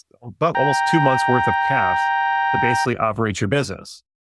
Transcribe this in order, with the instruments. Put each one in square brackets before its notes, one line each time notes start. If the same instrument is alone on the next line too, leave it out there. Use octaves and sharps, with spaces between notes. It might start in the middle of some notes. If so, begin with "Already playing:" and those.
[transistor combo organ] G5 A#5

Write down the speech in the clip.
about almost two months worth of cash to basically operate your business.